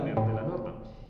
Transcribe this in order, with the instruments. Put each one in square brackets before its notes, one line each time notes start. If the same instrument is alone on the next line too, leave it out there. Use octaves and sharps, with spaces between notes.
[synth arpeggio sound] A2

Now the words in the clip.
ponerte la norma.